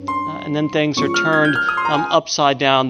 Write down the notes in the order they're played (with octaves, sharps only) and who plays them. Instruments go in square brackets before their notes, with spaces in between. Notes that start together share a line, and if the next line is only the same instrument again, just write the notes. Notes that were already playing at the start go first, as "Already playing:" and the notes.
Already playing: [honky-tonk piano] G2 C#4
[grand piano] C6
[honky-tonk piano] F3 G#3 C#4 [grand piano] C#6
[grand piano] F6
G#6
G6
F6
D#6
C6
A#5
G#5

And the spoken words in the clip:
Uh, and then things are turned um, upside down.